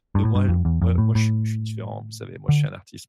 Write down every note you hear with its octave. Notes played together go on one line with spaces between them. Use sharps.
G2
A2
G2
F2
E2
F2
A2
A2
D3